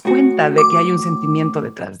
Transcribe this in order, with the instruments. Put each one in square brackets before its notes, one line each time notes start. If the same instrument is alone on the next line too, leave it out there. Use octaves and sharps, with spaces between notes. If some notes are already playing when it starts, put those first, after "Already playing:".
[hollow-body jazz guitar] A2 F#4
[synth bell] D6